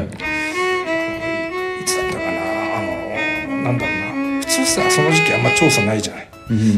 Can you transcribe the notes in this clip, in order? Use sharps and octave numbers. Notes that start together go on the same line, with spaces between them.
D#4
F#4
E4
E4
F#4
F#4
E4
D#4
C#4
D#4
C#4
E4
F#4
G#4
G#4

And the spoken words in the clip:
あのいいつだったかな？あのなんだろうな。普通さその時期あんま調査ないじゃない、う